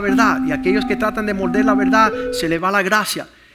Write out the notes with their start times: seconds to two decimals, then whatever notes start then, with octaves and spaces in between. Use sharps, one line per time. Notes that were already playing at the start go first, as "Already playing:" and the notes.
0.09 C4
0.67 C4
0.82 B3
1.43 B3
1.55 C4
2.06 A4
2.13 B4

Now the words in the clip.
verdad. Y aquellos que tratan de morder la verdad, se le va la gracia.